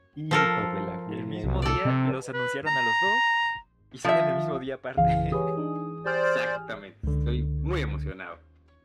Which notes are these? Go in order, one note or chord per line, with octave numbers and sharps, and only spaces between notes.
F3 A4 A#4
C2
A4 D5
C3
B4
A#5
F3 E5
A#1 F#2 C#3 E3 G#4 F5
G4 G#4 B4 C#5 D#6
D4 D#4
G4 C5 D5 G#5 F6
C#2 D3